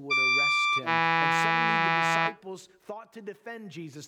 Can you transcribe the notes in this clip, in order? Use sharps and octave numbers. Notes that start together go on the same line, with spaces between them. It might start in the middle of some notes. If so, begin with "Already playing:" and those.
D6
E3